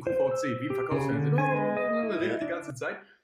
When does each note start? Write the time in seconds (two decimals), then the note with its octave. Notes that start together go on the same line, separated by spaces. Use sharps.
0.07 C5
0.31 E6
0.70 G4
0.92 C#3
1.11 D3
1.38 G#5
1.52 G#3
1.77 D#5
2.03 E4
2.42 D4